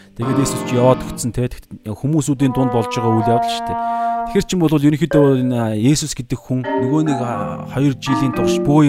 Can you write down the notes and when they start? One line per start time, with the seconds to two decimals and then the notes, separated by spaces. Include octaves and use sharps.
0.21 A2 C3 D#3 F3 D4
2.38 B3
3.16 A#3
5.11 C#5
6.64 C4 C#4 G4 D5 D#5 A#5
7.06 G#3 A#3 B3
7.33 D#3 G3
8.06 G#3 C4 D#4 A#5 D6
8.33 F#3 A#3 F4